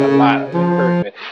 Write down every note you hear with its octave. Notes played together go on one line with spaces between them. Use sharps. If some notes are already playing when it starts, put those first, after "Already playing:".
Already playing: C#3
F3